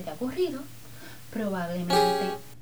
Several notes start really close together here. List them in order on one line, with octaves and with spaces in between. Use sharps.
C#4 G4 G#4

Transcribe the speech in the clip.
te ha ocurrido, probablemente